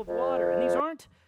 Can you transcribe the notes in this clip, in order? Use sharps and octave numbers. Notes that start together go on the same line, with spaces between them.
F2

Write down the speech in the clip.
of water. And these aren't